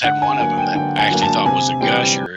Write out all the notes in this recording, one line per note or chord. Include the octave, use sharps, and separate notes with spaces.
D3 F#5
G#5
F#3 A#3 G#5
G5
D3 G5
G#5
F#3 A#3
A5
C3 G#5
E3 G3 C4 G5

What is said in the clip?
Had one of them that I actually thought was a gusher.